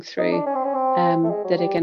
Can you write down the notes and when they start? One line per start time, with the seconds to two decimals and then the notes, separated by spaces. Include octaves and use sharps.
0.18 D#4
0.32 D4
0.46 C#4
0.55 C4
0.64 C#4
0.74 C4
1.23 A3
1.30 G#3
1.44 F#3
1.58 G3